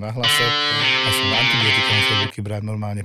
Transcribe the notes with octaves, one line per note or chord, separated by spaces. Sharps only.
D3
C3
A#2
C3
C3